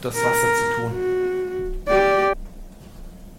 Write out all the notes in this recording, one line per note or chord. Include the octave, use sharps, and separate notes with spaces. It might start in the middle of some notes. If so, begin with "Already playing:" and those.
A#4
F#4
G4 D5